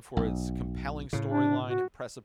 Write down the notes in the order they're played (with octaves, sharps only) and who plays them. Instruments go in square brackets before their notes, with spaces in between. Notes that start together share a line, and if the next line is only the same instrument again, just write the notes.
[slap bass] B1
A2 C#3
[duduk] D4
F#4